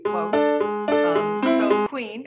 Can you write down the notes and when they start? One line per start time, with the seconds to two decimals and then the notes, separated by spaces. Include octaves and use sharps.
0.05 G#3
0.33 D4 A4
0.60 G#3
0.88 D4 A4
1.15 G#3
1.43 C4 E4
1.70 G#3